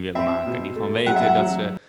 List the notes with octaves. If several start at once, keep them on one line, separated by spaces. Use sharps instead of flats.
C4 E5
B2
A3
F#3 F#5
E5
F#5
F#3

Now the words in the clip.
willen maken. Die gewoon weten ja. dat ze